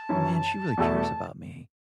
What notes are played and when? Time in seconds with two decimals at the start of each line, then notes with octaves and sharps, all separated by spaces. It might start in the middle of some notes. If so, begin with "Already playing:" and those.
Already playing: A5
0.09 F#2 E3 C#4
0.77 E2 B2 A3 E4 A4